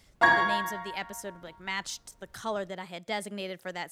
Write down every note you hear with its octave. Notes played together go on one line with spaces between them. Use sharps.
F5 A#5 C#6 G#6 A#6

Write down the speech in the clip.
the names of the episode like matched the color that I had designated for that